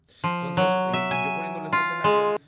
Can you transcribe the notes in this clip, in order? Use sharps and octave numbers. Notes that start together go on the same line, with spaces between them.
F3
F#3
E5
G#5
F4
G#3